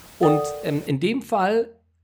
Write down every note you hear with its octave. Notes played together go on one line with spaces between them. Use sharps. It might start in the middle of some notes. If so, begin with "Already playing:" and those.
A4 A#4 D5 F#5 G5 D#6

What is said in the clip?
Und ähm, in dem Fall